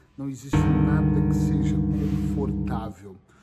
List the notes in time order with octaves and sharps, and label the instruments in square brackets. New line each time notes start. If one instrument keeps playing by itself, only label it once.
[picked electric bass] C#2 G2 D3 D#3